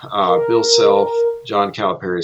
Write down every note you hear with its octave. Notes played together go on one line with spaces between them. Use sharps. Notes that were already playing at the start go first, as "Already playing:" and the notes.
A#4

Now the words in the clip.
uh, Bill Self, John Calipari,